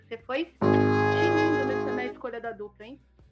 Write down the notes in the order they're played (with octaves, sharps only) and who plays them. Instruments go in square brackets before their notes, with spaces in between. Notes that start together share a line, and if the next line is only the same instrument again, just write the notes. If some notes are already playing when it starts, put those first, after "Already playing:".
[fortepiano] G#1 [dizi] G#4